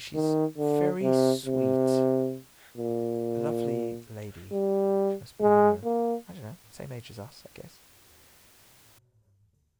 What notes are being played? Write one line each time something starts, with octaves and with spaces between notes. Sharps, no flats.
D#3
D3
C3
C3
A#2
G3
G#3
A#3